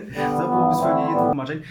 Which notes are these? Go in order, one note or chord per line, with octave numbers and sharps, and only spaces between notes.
D3 G3 B3
G2 E3 B3
D3 A3 C4 E4
A2 G3 B3